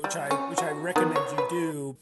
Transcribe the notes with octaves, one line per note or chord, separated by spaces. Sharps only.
G3
C#4
F#4
D#3 B3
C#5
B4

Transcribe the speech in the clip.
which I which I recommend you do.